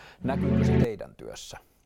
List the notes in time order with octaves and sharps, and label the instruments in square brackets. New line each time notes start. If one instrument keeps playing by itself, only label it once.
[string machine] E2 C3 F#3 A3